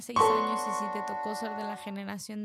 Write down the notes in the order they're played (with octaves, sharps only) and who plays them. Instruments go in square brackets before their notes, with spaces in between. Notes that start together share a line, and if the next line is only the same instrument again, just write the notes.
[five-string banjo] F#3 B3 A4 [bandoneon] D4 F#4 [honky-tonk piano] C6 [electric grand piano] C#6